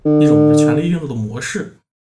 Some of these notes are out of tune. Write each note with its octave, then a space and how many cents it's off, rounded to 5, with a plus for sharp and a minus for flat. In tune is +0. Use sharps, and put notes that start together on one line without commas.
D3 +40